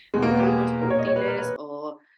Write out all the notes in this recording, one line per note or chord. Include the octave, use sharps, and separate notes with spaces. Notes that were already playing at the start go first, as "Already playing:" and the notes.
E2 B2 G#3
A#3
B3
G4
G#4
A#2 A#4
C#5
D#5
C#5
B4
A#4
B4